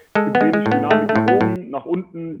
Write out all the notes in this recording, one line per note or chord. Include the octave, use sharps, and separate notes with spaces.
G#3 A4
B3
G#3
G#3
A2
B3
G#3 A3
A3
A2
B3
A2